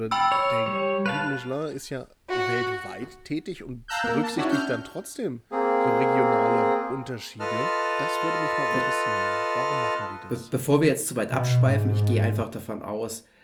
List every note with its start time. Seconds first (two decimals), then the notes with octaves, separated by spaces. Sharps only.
0.11 G5 B5 E6
0.32 C#5 F7
0.66 G3 C#5
1.06 B4 F5 A5 F#6
2.30 F#4
3.88 F5 A5 A#5 E6 F#6 G6
4.04 A#3
4.23 A5
4.37 C#4 D4 E4 F#4
4.50 F6 G6
5.52 A#3 C4 G#4
7.40 F4 A4 B4 D#5 A5 F6
11.29 B2
11.64 G#2